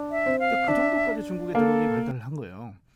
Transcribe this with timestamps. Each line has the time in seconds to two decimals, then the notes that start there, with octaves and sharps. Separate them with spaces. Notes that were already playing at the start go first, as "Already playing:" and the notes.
Already playing: D4
0.11 E5
0.26 C4
0.39 F5
0.68 D4 E5
1.55 A#3 A4